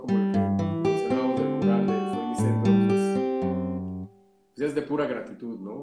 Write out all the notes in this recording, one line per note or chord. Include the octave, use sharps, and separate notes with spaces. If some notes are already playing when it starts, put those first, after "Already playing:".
G3
G2
E3
G4
C4
D3
G3
F#4
D4
A2
G3
G4
C4
F#2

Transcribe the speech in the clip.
Como el que mencionábamos del mural de Soy mi centro, pues es, pues es de pura gratitud, ¿no?